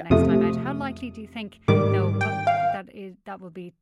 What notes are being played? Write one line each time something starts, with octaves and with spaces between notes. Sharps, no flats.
F2 C3 F3 A3 D#6
G#2 D#3 G3 D6
G5
F5